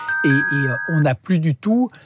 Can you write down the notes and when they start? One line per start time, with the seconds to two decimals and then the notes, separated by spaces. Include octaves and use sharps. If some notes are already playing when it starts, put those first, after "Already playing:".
Already playing: A#5 D#6 F#6
0.09 G6
0.30 G#6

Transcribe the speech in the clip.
Et, on n'a plus du tout